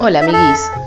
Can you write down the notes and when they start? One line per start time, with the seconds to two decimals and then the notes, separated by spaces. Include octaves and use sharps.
0.21 E5
0.27 D#4
0.33 A4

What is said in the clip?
Hola amiguis,